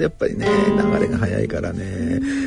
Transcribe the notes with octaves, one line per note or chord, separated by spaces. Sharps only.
G3 G#3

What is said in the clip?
やっぱりね流れが速いからね。